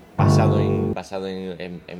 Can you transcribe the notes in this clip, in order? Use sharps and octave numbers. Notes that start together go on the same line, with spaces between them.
G1 D3 A3 C#6